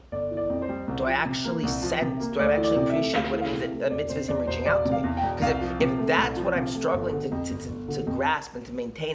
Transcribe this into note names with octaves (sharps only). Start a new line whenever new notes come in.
G1 D5
E3
D5
F2
C5
G3
C2
F3
C3
A#3
C2
F3
C3
A#3
D2 D5
E3
D5
C3
E5
A3
D2 F5
E3
F5
C3
A3
E1 D5
C3 C5
E2 D5
E1 C5
E1 D5
C3
F5
E2
G5
E1
C2 F5
F3
C3
A3
C2
F3
C3
A3
G1
D3
F2
G1
G1
D3
F2